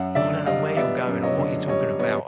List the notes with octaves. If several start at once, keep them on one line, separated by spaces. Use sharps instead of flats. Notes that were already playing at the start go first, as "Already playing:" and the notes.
Already playing: F#2 E5 F#5
D3 D5 E5
G3 D#5 F5
B3 D5 E5
F#2
C#5 D#5
D3
G3 C#5 D#5
B3 C#5 D#5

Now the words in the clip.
I don't know where you're going or what you're talking about.